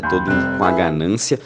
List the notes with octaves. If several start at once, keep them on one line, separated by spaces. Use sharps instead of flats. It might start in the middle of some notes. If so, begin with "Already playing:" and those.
D#2 B5 C6 G6
F1 G3 C4 F#6
E4 G#4 B4 E5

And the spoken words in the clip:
Todo com a ganância.